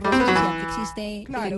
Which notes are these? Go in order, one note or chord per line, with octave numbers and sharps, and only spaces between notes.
G3
C4
B3
F#3
E3